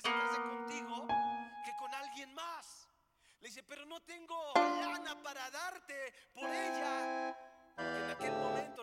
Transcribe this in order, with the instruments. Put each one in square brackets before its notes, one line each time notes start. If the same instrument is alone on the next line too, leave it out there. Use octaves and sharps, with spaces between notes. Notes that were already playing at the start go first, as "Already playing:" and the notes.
[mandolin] A#3 B3
[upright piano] G#5
[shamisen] D4 F4
[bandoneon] C4 E4 G#5
E2 E3 D5 F5 B5 G6
D2 A2 C#3 G4 E6